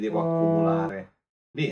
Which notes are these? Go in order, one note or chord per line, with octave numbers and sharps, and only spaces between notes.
E3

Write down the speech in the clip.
devo accumulare lì.